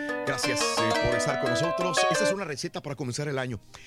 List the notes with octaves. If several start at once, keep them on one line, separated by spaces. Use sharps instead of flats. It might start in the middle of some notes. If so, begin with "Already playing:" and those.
Already playing: D4
B3
B3
D4 C5 D5
A#3 C#5 D#5
A#3 C#5 D#5
F5
D#4 D5 E5
B3
B3
E4
C4
C4
F#4 C#5 D#5
D4 C5 D5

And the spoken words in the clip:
Gracias eh, por estar con nosotros. Esta es una receta para comenzar el año.